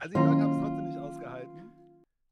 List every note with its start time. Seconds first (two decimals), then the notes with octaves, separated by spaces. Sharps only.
0.15 D#3 F#3 A#3 C#4 E4 F4